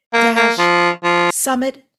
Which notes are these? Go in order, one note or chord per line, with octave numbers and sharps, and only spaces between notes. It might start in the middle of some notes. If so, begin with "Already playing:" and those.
A#3
A#3
F3
F3